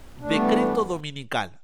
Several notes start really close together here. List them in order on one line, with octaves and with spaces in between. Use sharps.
D4 A3 G3 B3 E3